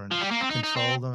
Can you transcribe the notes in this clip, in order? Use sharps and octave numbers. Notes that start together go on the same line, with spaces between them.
F3
G3
A#3
C4
D#4
D#4
C4